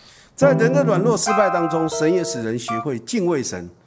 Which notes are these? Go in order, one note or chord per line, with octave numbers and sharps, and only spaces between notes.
D#3 E3 C4 E4 G4
F5 G5 C6 D#6 E6
A#4 E5
F5 D6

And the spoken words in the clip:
在人的软弱失败当中，神也使人学会敬畏神，